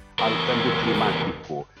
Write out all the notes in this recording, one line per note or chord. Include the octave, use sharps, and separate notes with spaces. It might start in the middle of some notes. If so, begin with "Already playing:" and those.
E2 A#4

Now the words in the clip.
al cambio climático.